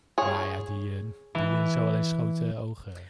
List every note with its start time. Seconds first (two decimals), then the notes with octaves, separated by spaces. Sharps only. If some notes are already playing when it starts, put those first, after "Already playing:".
0.18 G#4 C#5
1.35 E3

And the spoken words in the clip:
maar ja, die, eh, die zou alleen schoten ogen.